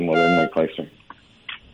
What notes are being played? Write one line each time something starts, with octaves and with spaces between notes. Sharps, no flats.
F5